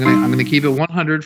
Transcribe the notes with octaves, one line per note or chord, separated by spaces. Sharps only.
G3 D#4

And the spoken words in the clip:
gonna I'm gonna keep it 100